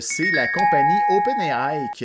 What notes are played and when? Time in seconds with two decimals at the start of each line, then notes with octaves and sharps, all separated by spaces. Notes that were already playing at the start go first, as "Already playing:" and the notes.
0.10 C#7
0.23 A#6
0.34 G#6
0.59 G#5